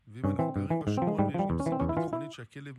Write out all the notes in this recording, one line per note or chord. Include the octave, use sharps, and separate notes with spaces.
G2 C#4
E3 C4
G2
E3
G#2
C4
F3
G#3
G#2 G3
F3 G3
E2
C#4
E3
C4
E2 C#4
E4
E3 F4
E4